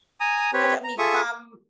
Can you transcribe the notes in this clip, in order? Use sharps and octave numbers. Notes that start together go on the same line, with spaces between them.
G#5 A#5 D#6
C4 G4 B4 C#5
A#5
F4 G#4 A4 E5 C#6 D#6